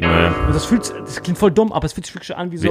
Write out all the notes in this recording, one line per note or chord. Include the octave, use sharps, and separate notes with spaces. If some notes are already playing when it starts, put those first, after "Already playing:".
G#1 D3 F#3 G#4 C#5 D#5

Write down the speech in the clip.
Naja. Und das fühlt, das klingt voll dumm, aber es fühlt sich wirklich an wie so.